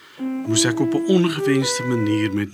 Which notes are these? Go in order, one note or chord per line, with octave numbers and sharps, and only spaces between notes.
C4
E4
E4
G4
B4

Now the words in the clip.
moes ek op 'n ongewenste manier met